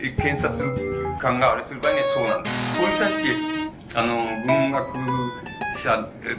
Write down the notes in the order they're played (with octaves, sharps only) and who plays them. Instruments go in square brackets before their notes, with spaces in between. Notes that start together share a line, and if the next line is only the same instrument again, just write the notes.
[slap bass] F2 [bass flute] D#3 [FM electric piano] G#4 G5
[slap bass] E2 A#2 E3 [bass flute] A#3
[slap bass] C3 [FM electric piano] B4 E6 C7
[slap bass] F2 A#3 D4 [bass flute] G4
[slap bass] E2 C#3
[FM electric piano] G#5
[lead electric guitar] C#5
B2 G#3
D#4
[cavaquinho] G#5
E4
B5
G#5
B4
A5
G#5
D5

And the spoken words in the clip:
検察官があれする場合にはそうなんです。これに対して、あの、文学者